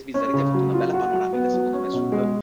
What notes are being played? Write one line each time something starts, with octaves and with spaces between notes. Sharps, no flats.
C#4
C#3
F#3
F4
F#4
F#3
B3
F#3
C#4
B2
G#3